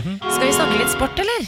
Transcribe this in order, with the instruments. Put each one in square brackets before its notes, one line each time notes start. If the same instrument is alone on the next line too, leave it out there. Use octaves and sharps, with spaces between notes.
[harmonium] E2 G#3 [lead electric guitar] C#3 [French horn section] A3 E4 F#4 [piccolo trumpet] F5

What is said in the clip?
Skal vi snakke litt sport, eller?